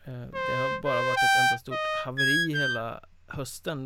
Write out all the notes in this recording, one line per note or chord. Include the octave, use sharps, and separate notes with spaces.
C5
C5
G5
D#5
G#6
G6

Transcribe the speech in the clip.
Eh, Det har bara varit ett enda stort haveri hela hösten.